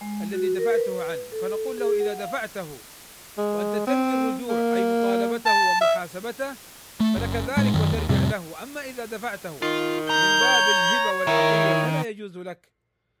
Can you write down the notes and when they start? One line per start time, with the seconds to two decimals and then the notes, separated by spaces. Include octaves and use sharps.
0.01 G#3
0.33 F#4
0.59 A#4
0.72 B4
1.32 A4
1.78 G#4
2.00 F#5
2.19 F5
3.38 G#3
3.87 C4
4.49 A#3
5.46 A5
5.81 E5
7.00 A3
7.16 F#1
7.57 A2 G#3
7.74 F#2 D#3
7.93 D#2
8.09 F2 A2 C3 G3
9.62 D#3 F4
10.10 A#5 G6
10.40 C#5
11.27 D#3 E4 A#4